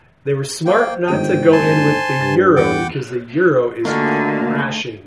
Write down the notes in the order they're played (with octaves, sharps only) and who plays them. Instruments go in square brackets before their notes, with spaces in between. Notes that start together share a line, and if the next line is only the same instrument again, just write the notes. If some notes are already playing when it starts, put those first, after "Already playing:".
[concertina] A#3 G5 [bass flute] C5
[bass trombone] G1 [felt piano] G#2 D#3 D#7 [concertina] G5
[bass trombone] F#1 [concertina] G#5 A5 C6
[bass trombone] G2 [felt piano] A6
[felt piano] E2 [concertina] F#5 G5 D6
[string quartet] D3 [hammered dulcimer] A3 D#4 G#4 [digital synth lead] A#3 [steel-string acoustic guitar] D4 F4 F#4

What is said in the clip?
They were smart not to go in with the euro because the euro is crashing,